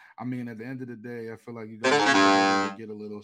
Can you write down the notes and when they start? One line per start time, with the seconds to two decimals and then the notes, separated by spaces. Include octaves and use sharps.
1.83 C3
1.91 D3
1.98 G#2
2.06 C#3
2.13 G2